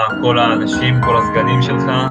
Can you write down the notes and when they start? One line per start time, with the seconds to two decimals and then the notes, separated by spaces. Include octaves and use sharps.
0.10 F#2 D#3 G3 B3 D#4 F6
0.40 F#2 D#3 G3 B3 D#4
0.73 D#2 D#3 G#3 F#6
1.03 D#2 D#3 G#3 C6
1.35 C#3 F#3 A#3
1.65 C#3 F#3 A#3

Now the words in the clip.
כל האנשים, כל הסגנים שלך,